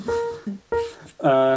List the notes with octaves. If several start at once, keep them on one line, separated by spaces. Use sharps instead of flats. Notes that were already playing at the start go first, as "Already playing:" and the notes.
A#4
A#4